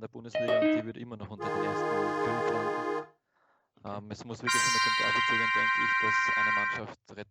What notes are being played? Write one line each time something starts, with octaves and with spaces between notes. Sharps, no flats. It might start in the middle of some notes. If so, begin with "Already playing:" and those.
D#5
F#4 D#5 E5
D#4 E4
D#3 F4 G#4
C6 F6 G6 A#6 B6 D7